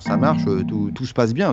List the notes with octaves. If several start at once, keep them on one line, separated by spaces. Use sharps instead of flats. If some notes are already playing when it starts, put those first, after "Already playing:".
G#2 E3 G3 A#3